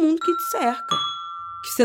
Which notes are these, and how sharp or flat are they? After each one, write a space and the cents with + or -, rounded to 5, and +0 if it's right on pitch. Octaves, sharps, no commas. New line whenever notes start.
E6 +45
D6 +10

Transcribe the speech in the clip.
mundo que te cerca. Que você